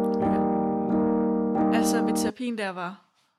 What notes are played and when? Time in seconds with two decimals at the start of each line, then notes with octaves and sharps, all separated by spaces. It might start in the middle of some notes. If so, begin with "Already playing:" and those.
Already playing: G3 A#3 D#4
0.22 G3 A#3 D#4
0.88 G3 A#3 D#4
1.55 G3 A#3 D#4